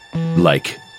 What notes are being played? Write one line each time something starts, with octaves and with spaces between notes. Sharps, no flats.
E3